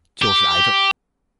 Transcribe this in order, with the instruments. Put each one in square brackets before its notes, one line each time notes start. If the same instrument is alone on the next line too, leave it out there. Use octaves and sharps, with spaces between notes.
[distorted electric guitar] G4